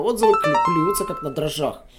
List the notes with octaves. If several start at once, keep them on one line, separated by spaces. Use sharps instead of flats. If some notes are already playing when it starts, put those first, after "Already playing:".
A5
E6
D5
A#5
C6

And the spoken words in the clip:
отзывы плюются как на дрожжах.